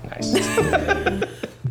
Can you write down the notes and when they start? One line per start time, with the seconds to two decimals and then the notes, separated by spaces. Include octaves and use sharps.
0.18 A2 A3 D4 F4 A4
0.60 D#2 D#3 A#3 D4
1.04 A#2 G3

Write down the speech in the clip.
Nice.